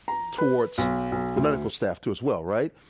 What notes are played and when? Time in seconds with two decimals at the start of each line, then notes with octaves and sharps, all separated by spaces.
0.08 A#5
0.38 B4
0.78 B1
1.12 B1
1.37 D2